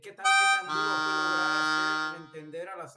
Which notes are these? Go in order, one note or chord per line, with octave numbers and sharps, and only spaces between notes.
G5 D#6
D#3